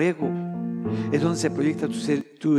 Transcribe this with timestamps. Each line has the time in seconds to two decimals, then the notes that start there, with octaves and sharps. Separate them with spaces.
0.22 F3 F4
0.54 A#3
0.85 A2
1.16 A2 F4
1.48 F3
1.79 A#3